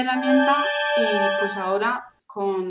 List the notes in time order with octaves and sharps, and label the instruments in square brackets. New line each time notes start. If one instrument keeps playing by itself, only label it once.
[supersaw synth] D5 G#5 A5 G6 G#6